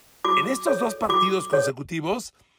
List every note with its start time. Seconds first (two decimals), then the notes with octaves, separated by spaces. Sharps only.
0.25 F#4 D6
0.67 A4 C#5
1.09 F#4 D6
1.53 A4 C#5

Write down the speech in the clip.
en estos dos partidos consecutivos,